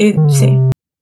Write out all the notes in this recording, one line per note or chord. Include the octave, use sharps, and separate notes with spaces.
D#3
D3
C#3
C3